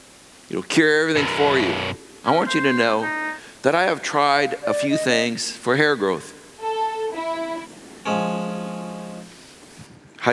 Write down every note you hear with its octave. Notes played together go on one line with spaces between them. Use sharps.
F#2 B2
C#4
C5
D#4
F5
D5
D#5
D#5
A4
E4
F3 G#3 C#4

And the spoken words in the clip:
it'll cure everything for you. I want you to know that I have tried a few things for hair growth. How